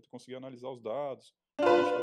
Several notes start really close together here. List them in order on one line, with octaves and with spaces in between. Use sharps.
D4 F4 B4